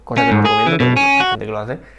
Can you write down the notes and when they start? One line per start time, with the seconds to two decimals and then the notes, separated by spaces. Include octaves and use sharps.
0.18 C#4
0.31 G#2
0.45 G#4
0.67 E3
0.80 B2
0.97 C#4
1.20 F#4